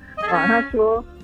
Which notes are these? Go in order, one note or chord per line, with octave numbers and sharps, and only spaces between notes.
D#5
G#4
A4
C#4